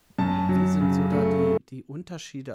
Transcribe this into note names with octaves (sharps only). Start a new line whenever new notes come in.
F#2 A5
F#3
C#3
A3